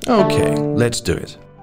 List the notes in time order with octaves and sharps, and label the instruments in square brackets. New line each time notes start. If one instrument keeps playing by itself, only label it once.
[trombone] D3 [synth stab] A3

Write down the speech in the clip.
Okay, let's do it.